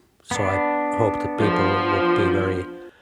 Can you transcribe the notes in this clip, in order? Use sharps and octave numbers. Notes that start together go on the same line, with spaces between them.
B3 D4
F3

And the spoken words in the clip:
So I hope that people would be very